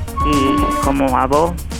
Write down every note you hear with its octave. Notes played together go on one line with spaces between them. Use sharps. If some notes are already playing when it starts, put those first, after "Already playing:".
D4 C#6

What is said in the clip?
y como a vos,